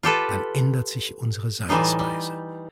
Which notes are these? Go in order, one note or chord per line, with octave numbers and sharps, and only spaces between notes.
F4 G4 A4 B4
A2 E3 G3 D#4 F4
G3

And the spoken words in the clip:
dann ändert sich unsere Seinsweise.